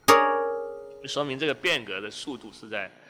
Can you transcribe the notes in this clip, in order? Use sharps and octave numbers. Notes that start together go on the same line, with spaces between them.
G#4 A#4 C#5 D5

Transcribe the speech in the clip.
说明这个变革的速度是在